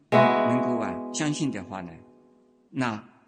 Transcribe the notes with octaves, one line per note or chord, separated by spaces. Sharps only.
G#3 B3 E4 F#4